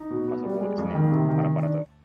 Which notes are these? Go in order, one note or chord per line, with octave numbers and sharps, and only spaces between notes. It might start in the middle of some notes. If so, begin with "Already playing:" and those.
Already playing: D#4
B2
B3
G3
G#3
F2
D#3
C3
D#3
D#3
D4